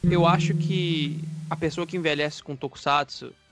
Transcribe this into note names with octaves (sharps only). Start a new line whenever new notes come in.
D#3 F3